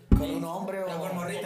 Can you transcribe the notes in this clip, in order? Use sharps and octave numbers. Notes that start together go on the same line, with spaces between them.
C#4